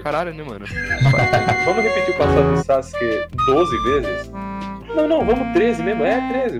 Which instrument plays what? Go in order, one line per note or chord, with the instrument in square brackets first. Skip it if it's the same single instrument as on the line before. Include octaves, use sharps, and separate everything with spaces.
[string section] C7
[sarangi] F#4
C#5
[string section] E2 C#3 [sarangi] F#4
[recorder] D5
D#6
D6
D5
[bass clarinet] G3
A#4
A#3
A#3
C4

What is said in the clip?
caralho, né, mano? Vamos repetir o passado do Sasuke 12 vezes? Não, não, vamos 13 mesmo. É, 13,